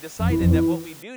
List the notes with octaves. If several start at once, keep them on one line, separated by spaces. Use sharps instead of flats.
F2
E3
F2
E3